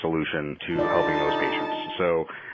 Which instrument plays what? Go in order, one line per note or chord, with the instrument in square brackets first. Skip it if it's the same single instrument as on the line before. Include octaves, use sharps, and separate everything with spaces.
[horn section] D3 G3 D#4 [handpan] F4 D5 [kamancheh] A5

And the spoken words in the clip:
solution to helping those patients. So